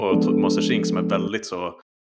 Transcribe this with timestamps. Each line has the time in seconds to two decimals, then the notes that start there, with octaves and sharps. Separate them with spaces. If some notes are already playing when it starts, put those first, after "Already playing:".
0.11 F3 G#3 B3 D4 A4